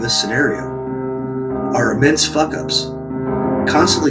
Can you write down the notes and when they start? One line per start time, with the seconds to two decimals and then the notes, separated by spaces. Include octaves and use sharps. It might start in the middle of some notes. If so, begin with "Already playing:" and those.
Already playing: C#2
0.55 C3
0.86 C3
1.18 C3
1.50 C#2 C#3
1.83 D#2 D#3
2.47 C3
3.10 C3
3.26 C#2 C#3
3.42 F2 F3
3.58 G2 G3